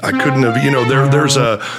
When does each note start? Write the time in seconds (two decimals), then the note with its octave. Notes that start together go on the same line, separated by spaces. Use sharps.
0.12 C4
0.46 F5
0.62 A#5
0.75 A4
0.92 C#3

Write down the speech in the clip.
I couldn't have, you know, there there's a